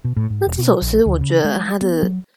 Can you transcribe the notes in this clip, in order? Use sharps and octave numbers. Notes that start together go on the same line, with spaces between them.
B2
A2
G#2
E1
B2
A#1
D2
C#3
G#3
B3
F#3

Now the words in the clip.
那这首诗，我觉得他的